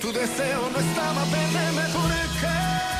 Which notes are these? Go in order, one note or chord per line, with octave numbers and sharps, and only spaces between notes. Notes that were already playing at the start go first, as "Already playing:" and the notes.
A#3 E4 F#4 B4
E3 B3 F4 F#4 G#4 A4
E3